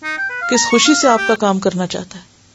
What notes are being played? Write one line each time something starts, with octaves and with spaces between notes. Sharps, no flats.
D#4
G5
B4
F5
A#5
C#6
F5
E5
G4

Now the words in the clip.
کس خوشی سے آپ کا کام کرنا چاہتا ہے،